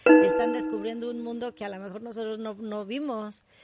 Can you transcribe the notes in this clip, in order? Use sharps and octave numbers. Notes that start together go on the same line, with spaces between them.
D#4 B4